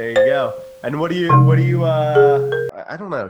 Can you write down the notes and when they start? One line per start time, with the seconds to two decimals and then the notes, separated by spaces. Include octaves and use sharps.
0.16 C5
1.29 C3 F3 G#3 D#4
2.15 G#4
2.52 A#4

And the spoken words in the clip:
There you go. And what do you? What do you? uh I don't know.